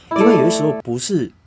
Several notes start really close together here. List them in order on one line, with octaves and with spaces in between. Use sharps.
E4 D5 A3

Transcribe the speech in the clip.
因为有些时候不是